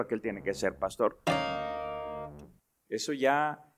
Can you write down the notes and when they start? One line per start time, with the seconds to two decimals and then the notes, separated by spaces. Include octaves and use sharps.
0.24 C#2
1.27 D2 D#3 A#3 C#4 D#4 D5 F5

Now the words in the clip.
aquel tiene que ser pastor. No. Eso ya